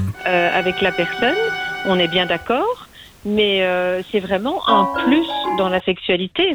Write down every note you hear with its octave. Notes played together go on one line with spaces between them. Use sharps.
G4 F#5
C#4 C#5 F5 G#5 B5 C#6
E4 B4 D5
D5 G#5
D#4 F#4 G#5 C6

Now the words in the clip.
euh, avec la personne, on est bien d'accord, mais euh, c'est vraiment un plus dans la sexualité.